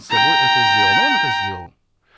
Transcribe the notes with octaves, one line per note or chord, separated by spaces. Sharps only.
G5 A#5